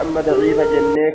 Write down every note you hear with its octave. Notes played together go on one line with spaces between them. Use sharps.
G4
G#4
A4
A#4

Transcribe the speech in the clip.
amma daciifa jennee